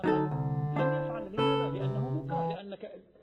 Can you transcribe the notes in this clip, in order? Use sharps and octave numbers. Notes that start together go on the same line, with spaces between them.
D3 F#3 D#4 A4
C2
D4 E4 C5
C#3 A4 B4
C3
E3